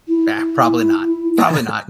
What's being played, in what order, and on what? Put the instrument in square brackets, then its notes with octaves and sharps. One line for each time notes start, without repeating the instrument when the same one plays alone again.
[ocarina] E4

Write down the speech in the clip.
ah, probably not, probably not.